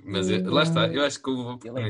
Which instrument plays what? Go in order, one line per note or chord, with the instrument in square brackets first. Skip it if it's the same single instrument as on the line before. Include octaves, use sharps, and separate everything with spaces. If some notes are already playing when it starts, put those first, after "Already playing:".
[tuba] F#3
E3